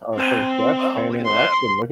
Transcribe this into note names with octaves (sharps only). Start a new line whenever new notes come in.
C4
C6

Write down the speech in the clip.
our first guest. Oh, fan look at that. interaction. Look